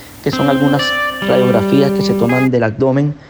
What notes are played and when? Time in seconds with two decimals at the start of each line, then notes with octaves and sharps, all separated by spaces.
0.33 C4
0.79 D5
1.22 G3
2.29 G#4